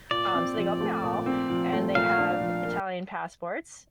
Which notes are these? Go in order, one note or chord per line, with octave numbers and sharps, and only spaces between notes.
A#2 D5
C4
F3
A3
A#2
C4
F3
A3
A#2 F5
D4
F3
A#3